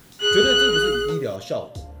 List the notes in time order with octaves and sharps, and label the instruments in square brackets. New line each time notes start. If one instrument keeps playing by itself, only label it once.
[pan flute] G#4 [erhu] F#6